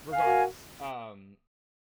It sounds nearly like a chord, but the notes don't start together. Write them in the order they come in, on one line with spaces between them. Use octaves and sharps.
F5 G#5 A#4 F#4